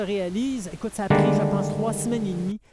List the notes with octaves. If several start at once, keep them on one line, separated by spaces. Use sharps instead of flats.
D3 D#3 G3 G#3 A#3 D4